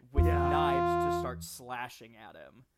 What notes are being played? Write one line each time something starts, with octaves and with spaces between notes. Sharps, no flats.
E2 F4